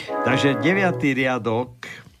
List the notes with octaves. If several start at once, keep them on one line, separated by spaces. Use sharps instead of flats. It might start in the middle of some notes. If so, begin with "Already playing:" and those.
G#3 B3 C#4 D4 E4 G#4
E3 E4
B2